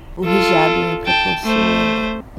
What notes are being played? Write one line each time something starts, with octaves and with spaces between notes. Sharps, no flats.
F4 A4
G5 A5
A3 C5